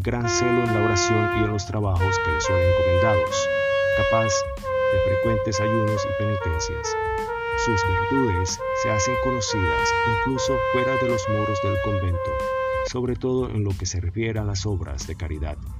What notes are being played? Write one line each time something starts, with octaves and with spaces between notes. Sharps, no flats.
F4
F4
A#4
C5
C#5
C5
C5
C#5
A#4
A4
A#4
C5
A#4
C5
C#5
C5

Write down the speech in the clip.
gran celo en la oración y en los trabajos que le son encomendados, capaz de frecuentes ayunos y penitencias. Sus virtudes se hacen conocidas incluso fuera de los muros del convento, sobre todo en lo que se refiere a las obras de caridad,